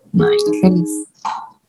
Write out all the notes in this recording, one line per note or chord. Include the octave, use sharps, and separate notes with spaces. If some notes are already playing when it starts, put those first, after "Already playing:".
G#4
D#4